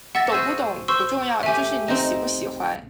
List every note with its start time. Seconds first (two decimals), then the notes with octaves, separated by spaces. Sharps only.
0.15 E5 F#5 A6 A#6
0.32 F#4 G#4 C5 E6
0.88 C5 C6 C#6 E6
1.43 A3 G4 E5 G#5
1.88 C4 D#4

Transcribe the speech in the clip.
懂不懂不重要，就是你喜不喜欢。